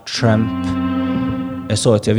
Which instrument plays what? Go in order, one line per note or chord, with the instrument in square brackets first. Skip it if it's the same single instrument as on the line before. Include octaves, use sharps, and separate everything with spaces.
[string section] F#2 C4